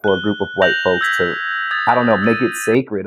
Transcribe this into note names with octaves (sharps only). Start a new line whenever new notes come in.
F#6 G7
G6 A#6 F7 F#7
E6 G#6 B6
D#6 G#6 A6
E6 A6 D#7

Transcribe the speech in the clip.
for a group of white folks to I don't know, make it sacred